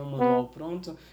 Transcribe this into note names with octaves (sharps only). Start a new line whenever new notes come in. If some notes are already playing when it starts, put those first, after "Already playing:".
B3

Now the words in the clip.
um manual pronto,